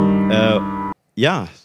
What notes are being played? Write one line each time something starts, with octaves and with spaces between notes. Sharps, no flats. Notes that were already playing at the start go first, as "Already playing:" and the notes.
Already playing: G2 D#3 G3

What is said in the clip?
äh, ja,